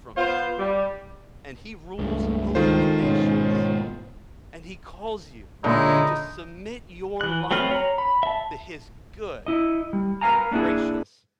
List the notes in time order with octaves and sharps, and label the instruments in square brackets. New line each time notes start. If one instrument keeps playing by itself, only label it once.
[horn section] B3 F4 C5
G3
[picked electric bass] C#2 G2 [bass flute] A3
[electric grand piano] D#3 F4 C5 [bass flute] G#3 [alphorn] A4
[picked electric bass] G#2 B2 [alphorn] C#4
[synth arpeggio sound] A#2 D3 [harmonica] G#3 C#4 E4 [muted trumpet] D#4
[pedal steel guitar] E3 F#6
F#3 A3 C4 B4 F6
C#5 A#5
B5
E5 A5
[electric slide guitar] E4 D#5
G3
A#4 B4 E5 F5 G#5 A#5
A#3 D4 E4 F#4 G#4